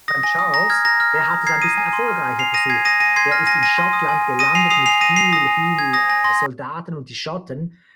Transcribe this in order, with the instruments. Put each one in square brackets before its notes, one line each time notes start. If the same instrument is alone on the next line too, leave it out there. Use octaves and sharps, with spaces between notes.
[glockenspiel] D#6 A#6
G#5 A#6
D#6
A#5 A#6
F6 G#6
A#5 A#6
F6
A#5
D#6
A#5 G#6 C7
D#6 A#6 D#7
G#5
C6
F6
G#5
G#5 C7 F7
D#6 A#6 D#7
G#5 G#6 C7
D#6 A#6 D#7
G#5 A#6 D#7
C6 G#6 C7
F6 A#6
G#5 A#6 D#7
G#5 A#6 D#7
C6
D#6
G#5
G#5
D#6 A#6 D#7
G#5 C7 F7
D#6 C7 F7
G#5 C7 F7
D#6 A#6 D#7
G#5 C7 F7
D#6 A#6
G#5
D#6
G#5 G#6
D#6 A#6
G#5 A#6
C6 A#6